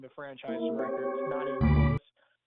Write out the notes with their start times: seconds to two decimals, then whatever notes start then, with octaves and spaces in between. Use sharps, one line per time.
0.48 A#3 E4
0.79 C4 G4 C#5
1.61 D2 A#2 B5 D6